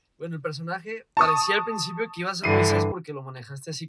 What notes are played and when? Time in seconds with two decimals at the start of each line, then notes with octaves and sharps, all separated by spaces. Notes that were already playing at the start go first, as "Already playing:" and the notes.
1.17 A5 C#6 D#6
2.44 G2 D3 E3 C7 D#7